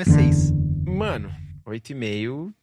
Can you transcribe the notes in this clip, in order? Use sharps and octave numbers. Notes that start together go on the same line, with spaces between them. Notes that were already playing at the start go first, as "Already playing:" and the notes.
F#1 E2 D3